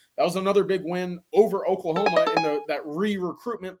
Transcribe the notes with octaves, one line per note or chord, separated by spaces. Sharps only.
A4
G#5
D#5
A4
G#5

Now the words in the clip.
That was another big win over Oklahoma in the that re-recruitment